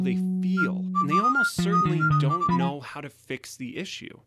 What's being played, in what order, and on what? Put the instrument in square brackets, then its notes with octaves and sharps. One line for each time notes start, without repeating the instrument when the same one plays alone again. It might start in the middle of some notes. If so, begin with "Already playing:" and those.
Already playing: [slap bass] F#3
[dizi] F6
D6
D6
D#6
F6
[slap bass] F3
[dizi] D#6
[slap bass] D#3
[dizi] F6
[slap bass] D3 [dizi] D#6
[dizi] D6
D6
[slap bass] F3 [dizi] B5
[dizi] G#5